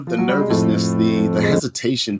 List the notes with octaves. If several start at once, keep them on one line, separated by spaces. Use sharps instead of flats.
F3
F#3
G3
G#3
F2 A2 A3
G#3